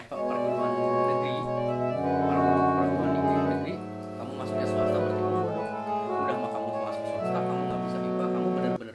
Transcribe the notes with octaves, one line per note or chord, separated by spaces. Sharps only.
B2 G#3 C#5
C#5
D5
E5
C#5
C#5
D5
E5
E5
F#2 D3 G#3 D5
B4
A4
F#4
C#4
E4
G#4
A4
B4
D5
G#2 F#3 A3 E5
E5
E5
E5
D5
B4
A4
F#4
F#4
A2 G#3 A4
B4
A4
G#4
F#4
A4
C#5
D5
D5
B2 F#3 A3 E5